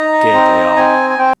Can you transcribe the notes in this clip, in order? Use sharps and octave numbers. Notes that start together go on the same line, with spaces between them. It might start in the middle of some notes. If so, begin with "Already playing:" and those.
Already playing: D#4 A#5
C4
C4 G#5
G#5
C4 G5